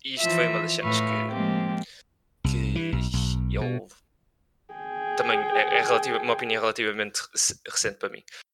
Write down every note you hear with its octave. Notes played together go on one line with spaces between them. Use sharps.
E3 F3 E5
A2 B4 E5 F5 C#6
F3 G#3 A#3 C4 G4
C2
E3
B1
B1
B2
G#4 G5